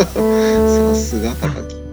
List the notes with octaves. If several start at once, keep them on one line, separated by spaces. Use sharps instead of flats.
A3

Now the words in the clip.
さすが高木